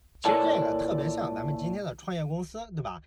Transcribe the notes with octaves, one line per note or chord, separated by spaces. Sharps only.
A#2 E4 A4 C#5 D5 A5